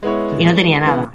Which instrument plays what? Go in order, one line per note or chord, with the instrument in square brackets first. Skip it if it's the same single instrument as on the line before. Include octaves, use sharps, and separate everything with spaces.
[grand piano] G#3 B3 E4 C#5
C#3 E3 B3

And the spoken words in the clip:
Y no tenía nada.